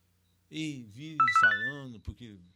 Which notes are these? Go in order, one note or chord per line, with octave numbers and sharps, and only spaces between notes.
E6
B6
E6
F#6
A6